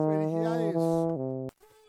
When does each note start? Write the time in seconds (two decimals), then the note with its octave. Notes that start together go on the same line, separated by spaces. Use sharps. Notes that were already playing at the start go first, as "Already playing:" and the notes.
Already playing: D#3
0.30 E3
0.73 E3
1.16 C3